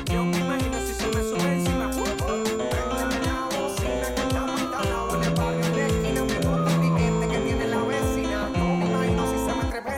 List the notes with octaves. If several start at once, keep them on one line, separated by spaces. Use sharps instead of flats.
F3
C4
G4
A3
F3
C4
G4
A3
B2
C4
E4
G3
B2
C4
E4
G3
E2
E3
A3
C3
E2
E3
A3
C3
A2
C4
E4
F3
A2
C4
E4